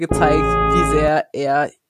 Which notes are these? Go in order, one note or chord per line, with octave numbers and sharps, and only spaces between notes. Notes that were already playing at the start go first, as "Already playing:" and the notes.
A1 C#3 G#4